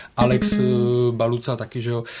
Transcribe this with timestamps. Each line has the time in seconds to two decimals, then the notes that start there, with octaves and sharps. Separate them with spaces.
0.21 A3
0.31 G#3
0.42 G#3
0.52 G#3